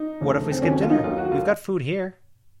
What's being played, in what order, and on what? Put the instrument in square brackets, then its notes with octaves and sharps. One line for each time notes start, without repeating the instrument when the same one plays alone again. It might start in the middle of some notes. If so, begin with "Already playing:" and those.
Already playing: [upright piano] D#4
D#2 C#3 F3 A3
C4
D#2 D#3 F#3 A#3 C#4
F4
D#4
D#2 D#3 F#3 A#3 F4
F#4
F4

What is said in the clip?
What if we skip dinner? We've got food here.